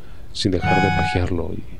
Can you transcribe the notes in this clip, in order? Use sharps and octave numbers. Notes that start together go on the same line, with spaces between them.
F#2 D#3 F3 F#5 G#5